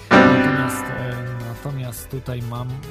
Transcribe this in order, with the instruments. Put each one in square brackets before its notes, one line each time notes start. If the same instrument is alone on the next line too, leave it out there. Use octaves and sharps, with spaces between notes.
[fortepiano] G2 B2 G3 C4